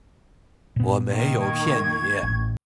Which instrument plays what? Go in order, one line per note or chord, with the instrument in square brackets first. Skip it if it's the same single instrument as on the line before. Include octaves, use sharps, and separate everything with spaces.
[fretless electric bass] A#2 B3
[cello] D#3 A#3
[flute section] C#6 G#6
[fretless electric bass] A1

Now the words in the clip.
：“我没有骗你，